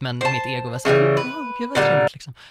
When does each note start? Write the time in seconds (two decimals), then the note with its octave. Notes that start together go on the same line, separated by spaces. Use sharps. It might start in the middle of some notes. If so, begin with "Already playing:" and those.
0.21 C5 A5
0.85 C#3 E3 F3 G3
1.17 B4
1.75 A#2 D3 D#3 G3